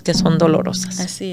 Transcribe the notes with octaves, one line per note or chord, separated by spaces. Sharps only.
B2 D#3 F#3 A#3